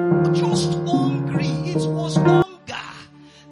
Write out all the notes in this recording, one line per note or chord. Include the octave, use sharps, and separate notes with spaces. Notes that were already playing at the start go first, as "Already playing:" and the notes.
Already playing: F3 F4
D#2
D#2
C#3
D#2
D#3
D#2 D#4
F4